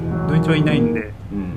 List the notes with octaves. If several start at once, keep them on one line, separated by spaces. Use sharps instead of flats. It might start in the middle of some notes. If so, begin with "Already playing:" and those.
Already playing: E2 B2
F#3
D#3
A#3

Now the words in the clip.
土日はいないんでうん。